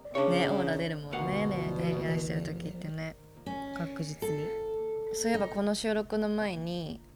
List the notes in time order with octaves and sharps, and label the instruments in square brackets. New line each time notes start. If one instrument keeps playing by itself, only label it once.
[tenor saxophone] C#3 [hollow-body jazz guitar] D4 C#5
[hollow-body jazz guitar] D2 F5 F#5 [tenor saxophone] B2
[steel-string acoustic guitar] C#4
A4
D#4